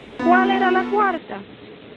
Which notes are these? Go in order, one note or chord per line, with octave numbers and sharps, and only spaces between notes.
B3 F4 F#4 A4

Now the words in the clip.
¿Cuál era la cuarta?